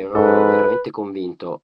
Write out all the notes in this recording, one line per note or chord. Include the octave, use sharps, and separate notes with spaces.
G#2 A4 B4